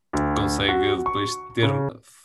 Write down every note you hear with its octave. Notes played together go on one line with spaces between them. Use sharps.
D2
F#4
C#6
C#3